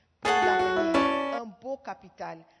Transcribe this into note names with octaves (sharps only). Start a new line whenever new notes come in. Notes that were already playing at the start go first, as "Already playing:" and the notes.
G#4 A4 C#5 F#5 A5
F#4
F#4
E4
C#4 B4 D5 A5 D6